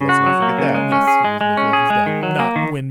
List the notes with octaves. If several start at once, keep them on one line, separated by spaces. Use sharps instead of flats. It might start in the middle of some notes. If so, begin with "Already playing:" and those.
Already playing: C#3
F#4
F#3
A#3
C#3
G#3
C#4
G#4
G#3
G#3
C#4
G#4
G#3
D#3
F#3
A#3
D#3